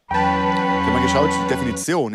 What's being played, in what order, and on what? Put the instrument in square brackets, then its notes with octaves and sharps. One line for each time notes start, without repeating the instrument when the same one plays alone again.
[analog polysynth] E2 B4 [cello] F#3 C#4 [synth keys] G5 A5 [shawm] B5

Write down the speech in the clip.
Ich habe mal geschaut, die Definition